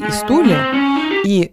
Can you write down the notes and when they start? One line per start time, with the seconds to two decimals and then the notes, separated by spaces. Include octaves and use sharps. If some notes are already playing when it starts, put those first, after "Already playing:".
Already playing: G#3
0.44 A#3
0.51 C4
0.73 C#4
0.96 D#4
1.11 G4